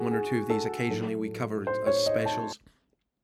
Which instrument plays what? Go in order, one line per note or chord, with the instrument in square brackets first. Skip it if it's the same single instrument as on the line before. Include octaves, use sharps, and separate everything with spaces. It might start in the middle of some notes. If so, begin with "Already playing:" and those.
Already playing: [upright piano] G#2 F#4 G#4
G#4
A4
A2 F#3 A3
C5
C#5
D#5
A5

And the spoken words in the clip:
One or two of these occasionally we covered as specials.